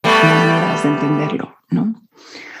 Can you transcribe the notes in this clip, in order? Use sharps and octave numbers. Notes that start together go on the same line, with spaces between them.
G3 A3 B3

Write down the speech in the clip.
maneras de entenderlo, ¿no?